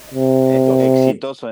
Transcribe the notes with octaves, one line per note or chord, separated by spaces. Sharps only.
C3